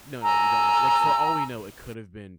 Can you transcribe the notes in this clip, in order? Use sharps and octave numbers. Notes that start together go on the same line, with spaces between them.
G#5 A#5 E6